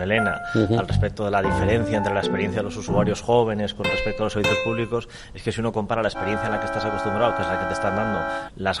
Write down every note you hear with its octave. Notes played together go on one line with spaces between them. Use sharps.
F5
G1
F#1 C2 C5 A5 C6 F#6
D4
G#5 A5
F#3 B3 A4
B3
A#1 F#2 B2
C5
C5
C#4 E4 G5